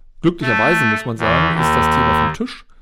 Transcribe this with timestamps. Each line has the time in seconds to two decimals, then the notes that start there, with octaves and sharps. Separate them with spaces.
0.42 A3
1.18 E2
1.53 D#2